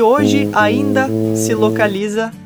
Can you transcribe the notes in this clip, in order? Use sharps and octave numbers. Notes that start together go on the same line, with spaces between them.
G#2
G#2
A2
A2